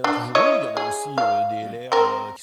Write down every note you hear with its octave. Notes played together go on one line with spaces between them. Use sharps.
D4
E4 C#5 D#5
G#4
F5
C4 A#4